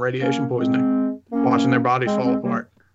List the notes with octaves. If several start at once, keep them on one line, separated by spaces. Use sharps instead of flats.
A#3 C#4
G#3 C4
A#3 C#4
G#3 C4
G#3 C4
G3 A#3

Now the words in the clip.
radiation poisoning, watching their bodies fall apart,